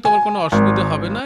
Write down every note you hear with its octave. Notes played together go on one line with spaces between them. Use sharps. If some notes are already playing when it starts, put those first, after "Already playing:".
G#5
G#1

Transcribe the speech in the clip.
তোমার কোনো অসুবিধা হবে না